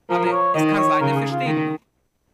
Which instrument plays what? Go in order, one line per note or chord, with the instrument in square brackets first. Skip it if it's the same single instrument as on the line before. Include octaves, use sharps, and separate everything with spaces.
[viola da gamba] F3 [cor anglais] A#4
[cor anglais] A#4
C#5
[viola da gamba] D#3 [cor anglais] D#5
[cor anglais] C#5
[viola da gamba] C#3 [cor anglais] A#4
[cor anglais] G#4
F4
[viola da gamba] D#3